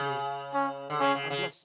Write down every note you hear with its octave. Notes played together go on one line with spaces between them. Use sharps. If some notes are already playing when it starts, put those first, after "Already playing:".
Already playing: C#3
C#4
D3
C#3 C#4
C#3
C#3